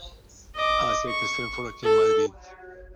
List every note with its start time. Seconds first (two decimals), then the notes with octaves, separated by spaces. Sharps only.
0.55 D#5 D6
1.08 C#6
1.84 A4